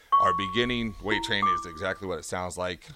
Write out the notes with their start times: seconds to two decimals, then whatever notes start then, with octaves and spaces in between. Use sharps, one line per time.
0.12 C#6
1.11 E4
1.42 D6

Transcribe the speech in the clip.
our beginning weight training is exactly what it sounds like.